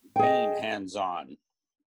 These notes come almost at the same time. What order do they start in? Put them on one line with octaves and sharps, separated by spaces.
G5 G#4 D#5